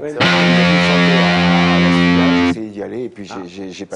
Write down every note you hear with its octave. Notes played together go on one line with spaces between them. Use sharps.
B1 F2